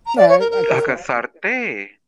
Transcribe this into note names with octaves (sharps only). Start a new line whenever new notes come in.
A#5
D5
C#5
A#4
A#4